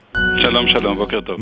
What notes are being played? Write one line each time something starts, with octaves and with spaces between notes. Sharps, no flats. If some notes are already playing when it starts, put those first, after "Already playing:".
F#1 F2 B2 F#3 D4 F#6